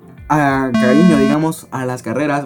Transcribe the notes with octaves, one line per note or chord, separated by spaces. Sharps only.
A3